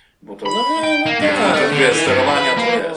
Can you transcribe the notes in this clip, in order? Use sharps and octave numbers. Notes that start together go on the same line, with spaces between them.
B5
G5
A#3
G2
A3
D3
E3
G2
B4
A#3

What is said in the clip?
bo to... No nie, no Pod tak. kątem, no, wiesz, no, sterowania to no, wiesz.